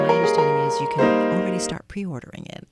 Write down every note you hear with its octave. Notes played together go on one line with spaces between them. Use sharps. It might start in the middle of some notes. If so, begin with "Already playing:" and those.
Already playing: G3 A#3 F4 C#5 D#5
A#4
G#4
A#4
G3 A#3 D#4 C5